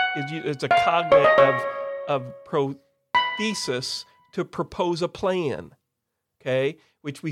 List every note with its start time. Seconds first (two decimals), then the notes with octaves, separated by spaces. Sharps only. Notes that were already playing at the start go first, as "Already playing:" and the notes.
Already playing: F#5
0.71 F5
1.12 C#5
1.24 D#5
1.38 C#5
3.15 B5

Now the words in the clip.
it's a cognate of of prothesis to propose a plan. Okay, which we